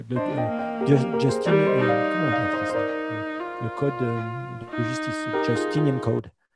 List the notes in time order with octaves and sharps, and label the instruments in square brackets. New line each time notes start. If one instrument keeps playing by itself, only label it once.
[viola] D4 [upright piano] C5 D#5
[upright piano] D#5 G5
[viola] A#3
[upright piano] D#5 G5
G4 A#4
G4 A#4
G4 A#4
G#4 C5
[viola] G3 [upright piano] A#4 D5
[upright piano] C5 D#5
[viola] D#4
[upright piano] D5 F5
D5 F5
C5 D#5
C5
[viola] D#4 [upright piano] A#4 D5
[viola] F4
D#4
[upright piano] G4 A#4
F4 G#4
F4 G#4